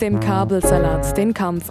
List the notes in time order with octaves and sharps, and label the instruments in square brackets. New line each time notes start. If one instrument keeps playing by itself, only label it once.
[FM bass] A2
[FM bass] G1 [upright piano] C#3 C#4 G#4